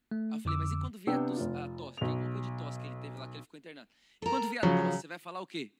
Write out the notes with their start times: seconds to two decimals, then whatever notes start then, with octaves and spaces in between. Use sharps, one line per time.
0.11 A3
0.45 F2 D3 D6 E6
1.07 C3 B3 D4 G5 E6
1.37 F1 F4
1.97 B1 F7
4.22 A4 A#4
4.63 C#3 F3 F#3